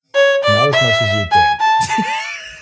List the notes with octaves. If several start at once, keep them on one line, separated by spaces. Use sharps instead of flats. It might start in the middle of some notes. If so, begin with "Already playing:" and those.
C#5
D5
E5
G#5
A5
A5